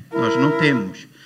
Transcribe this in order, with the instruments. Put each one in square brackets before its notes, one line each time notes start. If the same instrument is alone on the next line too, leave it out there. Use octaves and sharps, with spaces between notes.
[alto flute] E4 [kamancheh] A#4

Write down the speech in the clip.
Nós não temos.